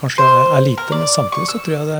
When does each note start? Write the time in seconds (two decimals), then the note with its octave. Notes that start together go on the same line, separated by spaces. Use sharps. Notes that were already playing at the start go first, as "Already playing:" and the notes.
0.18 C5
0.78 A#4
0.92 D5
1.32 C#6
1.49 E6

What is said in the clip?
kanskje er, er, lite, men samtidig så tror jeg det